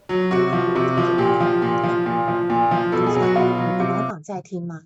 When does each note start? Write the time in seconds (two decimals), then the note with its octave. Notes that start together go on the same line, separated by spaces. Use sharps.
0.09 F#3
0.31 C3 F#4
0.53 F3
0.75 C3
0.97 F3
1.18 A#2 G4
1.40 F3
1.62 A#2
1.83 F3
2.06 A#2
2.28 F3
2.50 A#2
2.71 F3
2.92 B2 A4
3.07 G#4
3.15 F#3
3.22 F#4
3.36 B2 F4
3.58 F#3
3.80 C3